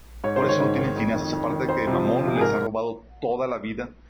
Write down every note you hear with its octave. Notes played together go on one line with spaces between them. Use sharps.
G#2 C#5
C5
D#3
C#5
G#2
D#3
F2
D#3
F2
D#3
F2 C5
C3 F3
F2
C3 F3
G#4
G#2 A#4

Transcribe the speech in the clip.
por eso no tienen finanzas. Aparte de que Mamón les ha robado toda la vida,